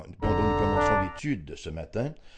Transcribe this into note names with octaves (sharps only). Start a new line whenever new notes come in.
F1 D3 C4 A#5
D4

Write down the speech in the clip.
dont, nous commençons l'étude ce matin,